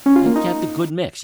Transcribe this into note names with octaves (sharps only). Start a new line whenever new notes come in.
C#4
F4
A#3
D#4